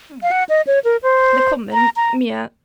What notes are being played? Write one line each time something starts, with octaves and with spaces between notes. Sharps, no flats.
F5
F#5
D#5
C#5
A#4
C5
A#5
A#5